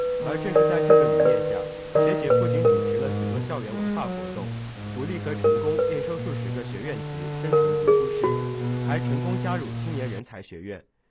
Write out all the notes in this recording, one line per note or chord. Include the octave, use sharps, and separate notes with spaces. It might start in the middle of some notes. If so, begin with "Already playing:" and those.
Already playing: B4
D#3
A#4 D5
A#4 D5
D5
B4
D#3 A#4 D5
A#2 B4
G#2 A#4
G#2
B2
G#3
F#3
A#2
G#2
A#4
B4
A#2
B2
D3
A#4
G#4
B2 F#4
B2
A#2